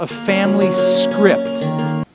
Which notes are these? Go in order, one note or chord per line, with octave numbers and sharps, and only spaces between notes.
A#3
C#4
F#3
F#3
A#3
C#4
C#4
C#4
A#3
D#3
A#3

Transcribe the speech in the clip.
a family script.